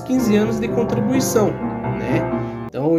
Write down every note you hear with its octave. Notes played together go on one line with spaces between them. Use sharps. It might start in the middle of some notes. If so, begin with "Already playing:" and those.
Already playing: A#1
A#2 G3 A#3 F4
D2
C3 G3
G1
G2 F3 C4
C2
A#2 A#3
C2
C3 F3
A#2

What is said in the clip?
15 anos de contribuição, né? Então